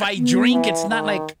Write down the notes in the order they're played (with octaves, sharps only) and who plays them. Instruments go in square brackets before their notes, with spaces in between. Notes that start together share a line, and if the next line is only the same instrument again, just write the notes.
[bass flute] B3
[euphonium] E3
D#3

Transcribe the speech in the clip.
I drink, it's not like